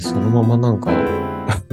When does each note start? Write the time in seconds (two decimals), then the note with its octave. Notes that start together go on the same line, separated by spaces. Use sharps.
0.04 F3 B3 E4
0.86 D3 G#3 C4 E4 B4